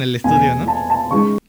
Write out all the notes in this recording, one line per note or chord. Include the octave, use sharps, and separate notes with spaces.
E2 B2 A3 G#5
A5
A5
C#3 G#3 D#4 C#6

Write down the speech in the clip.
el estudio, ¿no?